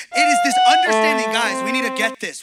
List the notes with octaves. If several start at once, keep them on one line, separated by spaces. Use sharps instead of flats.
F5
F#5
A3
C4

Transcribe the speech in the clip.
It is this understanding, guys, we need to get this.